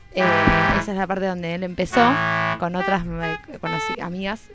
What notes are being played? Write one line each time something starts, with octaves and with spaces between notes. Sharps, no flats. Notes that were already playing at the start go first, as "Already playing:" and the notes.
G#2 E3 G4
A2 E3 F#4
G4
G#4
A4